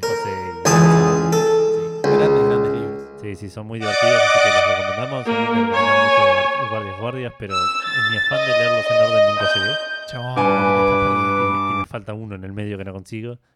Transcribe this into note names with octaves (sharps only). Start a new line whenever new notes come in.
A#4
C#2 E3 G#4 A5 D#6
A4
C#2
D5 D#5 F#5 D6
A#3 A#4
C#5 G#5
E6
A6
D#5
D#5
G6
G2 B4 G#5 D6